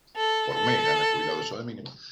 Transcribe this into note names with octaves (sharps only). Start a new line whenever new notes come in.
A4
A4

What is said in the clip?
por mes gana el jubilado eso de mínima,